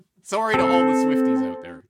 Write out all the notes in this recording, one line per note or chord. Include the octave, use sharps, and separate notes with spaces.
C4 A4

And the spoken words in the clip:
Sorry to all the Swifties out there.